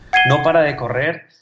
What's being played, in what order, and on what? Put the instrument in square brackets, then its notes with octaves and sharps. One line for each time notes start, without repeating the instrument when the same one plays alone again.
[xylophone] F#5 G#6 C7 D#7 G7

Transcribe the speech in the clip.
no para de correr,